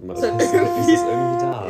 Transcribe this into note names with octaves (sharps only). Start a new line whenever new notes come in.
F4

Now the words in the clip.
Ist, halt irgendwie, ist irgendwie da.